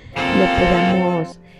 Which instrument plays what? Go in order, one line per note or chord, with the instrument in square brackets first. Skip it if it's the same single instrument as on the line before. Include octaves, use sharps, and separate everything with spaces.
[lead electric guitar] C#3 A#3 [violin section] C4 [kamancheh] F4 [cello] A4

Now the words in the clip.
lo podamos